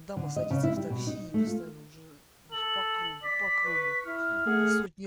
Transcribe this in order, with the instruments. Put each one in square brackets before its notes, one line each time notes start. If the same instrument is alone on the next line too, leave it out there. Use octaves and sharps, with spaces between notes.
[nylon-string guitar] D3
D#5
C#3
E4
G3
B2
D#4
A3
F4
[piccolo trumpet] A4 [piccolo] F#7
[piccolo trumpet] D5 [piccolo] B6
[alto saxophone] B4 [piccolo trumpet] C#6
[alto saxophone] E4 [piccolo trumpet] F6
[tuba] A3 [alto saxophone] G#4 [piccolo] F#5